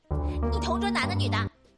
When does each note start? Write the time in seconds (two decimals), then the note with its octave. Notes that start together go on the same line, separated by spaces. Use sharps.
0.11 D2
0.43 A#3
1.03 G2